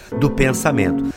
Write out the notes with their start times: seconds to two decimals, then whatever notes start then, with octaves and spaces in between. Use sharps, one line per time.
0.12 C3 A3 B3
0.40 F#3
0.69 C#3 A#3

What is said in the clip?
do pensamento.